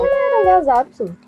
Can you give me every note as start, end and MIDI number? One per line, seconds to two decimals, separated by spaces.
0.03 0.55 73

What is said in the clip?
que ele não era Lhasa Apso.